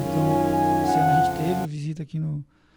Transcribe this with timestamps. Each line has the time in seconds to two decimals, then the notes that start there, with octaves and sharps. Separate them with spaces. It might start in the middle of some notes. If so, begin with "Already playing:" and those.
Already playing: F#2 D#3 G#3 C#4 F4
0.31 G#5
0.84 F2 C#3 F3 F#5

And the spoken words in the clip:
Então, esse ano a gente teve a visita aqui no,